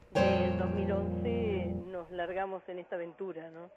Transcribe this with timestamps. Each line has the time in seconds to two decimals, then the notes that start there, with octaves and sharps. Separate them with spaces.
0.15 F2 A#2 G3 C5 C#5 G5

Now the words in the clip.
del 2011 nos largamos en esta aventura, ¿no?